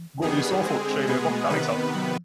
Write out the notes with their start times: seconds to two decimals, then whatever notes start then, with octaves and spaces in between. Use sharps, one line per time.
0.22 D#3 G3 B3 G#4
0.65 D3 G#3 C4
1.07 B2 G#3 B3 G#4
1.50 C3 D#3 B3 B4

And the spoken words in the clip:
går det ju så fort så är det borta. Liksom. Mm.